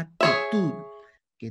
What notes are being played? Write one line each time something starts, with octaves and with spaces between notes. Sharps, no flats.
G#4 C#5 E5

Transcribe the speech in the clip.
actitud que